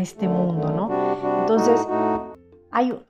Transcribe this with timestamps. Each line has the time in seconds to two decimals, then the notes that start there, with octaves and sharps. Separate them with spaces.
0.17 F#2 D3 A3
0.52 F#2 D3 A3
0.86 C3 G3 D4 F#4
1.20 C3 G3 D4 F#4
1.54 A2 A3 D#4 F#4
1.88 A2 A3 D#4 F#4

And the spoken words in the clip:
este mundo, ¿no? Entonces, hay